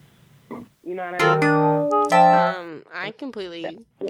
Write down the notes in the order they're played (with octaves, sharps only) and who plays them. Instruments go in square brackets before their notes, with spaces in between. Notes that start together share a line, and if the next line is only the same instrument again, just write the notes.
[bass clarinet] D#3 [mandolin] C4 A4 A#4 [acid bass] F4
[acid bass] D4 [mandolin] D#6
[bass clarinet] G#4
[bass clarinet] F3 [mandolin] E5 G5 A5